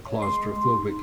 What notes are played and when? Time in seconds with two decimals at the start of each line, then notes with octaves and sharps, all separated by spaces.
0.07 C#5
0.22 G#3 C6
0.63 G4
0.76 D#4